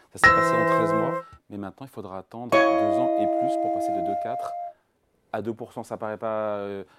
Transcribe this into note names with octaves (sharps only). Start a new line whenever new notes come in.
E3 C5 E6 A#6
E4 C#5 D#5 F5 C#6